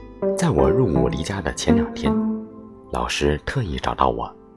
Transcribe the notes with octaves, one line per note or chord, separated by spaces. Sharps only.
G3
G3
E3
A#3
A3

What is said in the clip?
在我入伍离家的前两天，老师特意找到我，